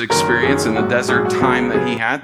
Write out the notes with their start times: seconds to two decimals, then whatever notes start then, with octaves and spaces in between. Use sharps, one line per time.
0.10 F#1 F#2 D#3 A#4
0.43 F#1 F#2 D#3 G#4
0.76 A#1 G#2 F#3 F#4
1.08 A#1 G#2 F#3 G#4
1.25 F#4
1.41 C#2 C#3 F#3 B3
1.74 C#3 F#3 B3 G#4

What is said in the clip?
experience in the desert time that he had